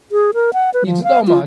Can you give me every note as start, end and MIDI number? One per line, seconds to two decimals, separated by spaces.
0.12 0.31 68
0.34 0.51 70
0.53 0.70 78
0.74 0.84 71
0.86 1.04 53
1.04 1.20 77
1.27 1.38 65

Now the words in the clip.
你知道吗？